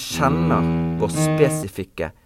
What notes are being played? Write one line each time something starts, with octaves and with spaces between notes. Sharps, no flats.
E2
D#3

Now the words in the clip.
kjenner vår spesifikke